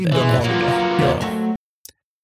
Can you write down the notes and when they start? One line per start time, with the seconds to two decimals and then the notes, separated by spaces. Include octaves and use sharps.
0.12 E3 G#3
0.44 F#3 A#3 B3 F4
1.21 F#3 A3 C4